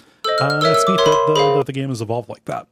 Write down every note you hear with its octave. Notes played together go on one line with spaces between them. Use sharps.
A4 C5 D#5 E6
F6
F6
A#4 C#5 E5 E6
E6
D6
A#4 C#5 E5 C6
B5
C6
G#4 C5 F5 B5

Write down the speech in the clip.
Uh, and it's neat that the that the game has evolved like that.